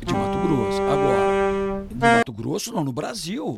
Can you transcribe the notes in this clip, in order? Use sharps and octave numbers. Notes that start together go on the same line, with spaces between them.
F3
G3
A#3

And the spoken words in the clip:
De Mato Grosso. Agora, no Mato Grosso, não, no Brasil.